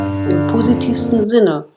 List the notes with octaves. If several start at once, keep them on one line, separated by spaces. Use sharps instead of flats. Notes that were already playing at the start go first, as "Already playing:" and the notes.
Already playing: G2
D3
F2
A#3